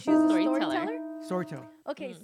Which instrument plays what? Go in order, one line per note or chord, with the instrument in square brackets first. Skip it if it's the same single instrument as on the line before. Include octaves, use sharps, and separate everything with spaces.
[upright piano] D#4 E4